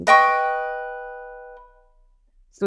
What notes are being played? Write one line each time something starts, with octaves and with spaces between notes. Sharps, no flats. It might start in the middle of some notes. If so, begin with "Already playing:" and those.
B4 D#5 G5 C#6